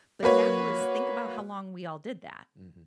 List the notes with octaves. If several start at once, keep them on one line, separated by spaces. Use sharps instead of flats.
A#3 F#4 B4 C#5